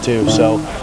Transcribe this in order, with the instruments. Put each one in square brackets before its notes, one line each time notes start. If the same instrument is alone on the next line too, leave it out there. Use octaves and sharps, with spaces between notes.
[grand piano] D3
A2
D#3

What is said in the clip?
too. So,